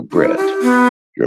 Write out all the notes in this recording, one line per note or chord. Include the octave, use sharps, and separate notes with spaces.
D#4
E4
G4
B3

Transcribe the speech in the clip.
bread. Your